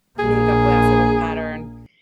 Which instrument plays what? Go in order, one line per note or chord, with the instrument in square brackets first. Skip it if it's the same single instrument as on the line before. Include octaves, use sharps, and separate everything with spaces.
[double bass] A#1 A#3 [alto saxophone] G#4